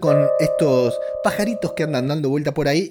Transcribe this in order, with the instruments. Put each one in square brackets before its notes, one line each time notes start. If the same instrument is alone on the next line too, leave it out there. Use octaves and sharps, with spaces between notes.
[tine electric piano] C5 D5 D#5